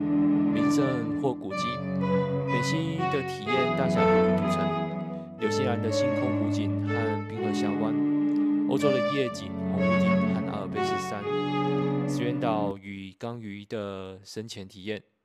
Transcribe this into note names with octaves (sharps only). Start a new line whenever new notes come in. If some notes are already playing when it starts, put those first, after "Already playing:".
Already playing: E2 D3 G#3 D4
D5
F#2 C#3 F#3 D5
B4
B4
F#4
F#2 E3 B3 G#4
A4
G#4
G#2 G#3 D4 A4
C#5
A4
D3 G#3 D4 F#4
D5
F#2 C#3 F#3 A3
C#5
F#4
C#3 F#3 B3 D4 G#4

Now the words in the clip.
名胜或古迹，美西的体验大峡谷与赌城。纽西兰的星空湖景和冰河峡湾，欧洲的夜景红屋顶和阿尔卑斯山，石垣岛与缸鱼的深潜体验，